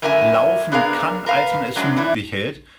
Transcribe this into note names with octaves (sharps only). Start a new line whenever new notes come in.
F#2 A2 D3 A#4 E5 G#5
B3 D4 G#4 A#4 F5
A#4 B4 F5
F#2 F#3 G#3 D4
E3 D4 E4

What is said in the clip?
laufen kann, als man es für möglich hält.